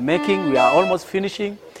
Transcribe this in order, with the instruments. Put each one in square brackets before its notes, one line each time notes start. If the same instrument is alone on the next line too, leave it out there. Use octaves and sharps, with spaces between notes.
[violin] D4
E5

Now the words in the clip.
making. We are almost finishing.